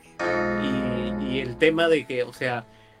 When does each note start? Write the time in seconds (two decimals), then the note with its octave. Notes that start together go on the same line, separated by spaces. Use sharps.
0.20 B1 F2 F3 G#3 D#4